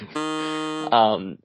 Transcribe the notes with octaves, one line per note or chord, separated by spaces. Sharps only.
D#3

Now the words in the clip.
um,